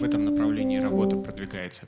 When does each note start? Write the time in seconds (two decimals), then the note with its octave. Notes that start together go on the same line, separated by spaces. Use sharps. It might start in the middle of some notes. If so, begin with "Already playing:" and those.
Already playing: D4
0.57 C4
0.90 G3